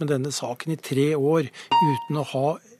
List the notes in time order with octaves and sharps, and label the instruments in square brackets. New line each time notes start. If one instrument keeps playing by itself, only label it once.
[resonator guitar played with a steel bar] A#5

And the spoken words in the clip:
med denne saken i tre år uten å ha